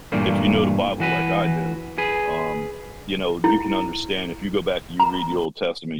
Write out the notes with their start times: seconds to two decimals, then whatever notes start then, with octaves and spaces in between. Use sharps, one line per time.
0.12 G2 A#2 E3 A3 A#3
1.00 E3 F#4 B4
1.98 G#4 B4
3.44 E4
5.00 A#5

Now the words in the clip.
If you know the Bible like I do. Um, you know, you can understand if you go back and you read the Old Testament,